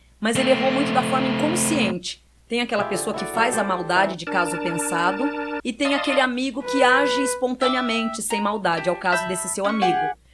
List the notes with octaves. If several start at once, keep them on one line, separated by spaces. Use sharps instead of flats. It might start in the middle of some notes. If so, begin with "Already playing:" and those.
A3 C4
E4 F4 G4 G#4
D3 F3
E4 F#4 D5
F#3 B3 D4 A4
G4 C5 D5
E3 C4
D4 A#4 A5
D5 D#5 F5 A5 C6 D#6
B4
E5 G5 G#5 D6
A#5
G4 A5
E5 A5 B5 G6
C#4 C#6
G4 G#4 F#5